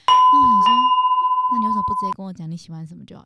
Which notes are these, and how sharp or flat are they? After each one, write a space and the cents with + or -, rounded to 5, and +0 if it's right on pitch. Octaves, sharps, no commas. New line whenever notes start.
B5 +40
B5 +15